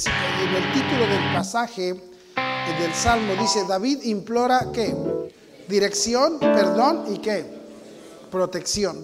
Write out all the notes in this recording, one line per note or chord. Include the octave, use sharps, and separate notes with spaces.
G2 C#3
C2 C4
E3 G3
B3
D2
F2 D#3 F3 A3 C#4
E4 F#4 A4 B4
A3 D4 E4 G4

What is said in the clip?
en el título del pasaje eh, del Salmo. Dice, David implora qué? Dirección, perdón y qué? Protección.